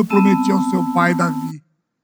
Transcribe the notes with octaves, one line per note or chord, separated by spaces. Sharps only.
B3 C4 A5 E6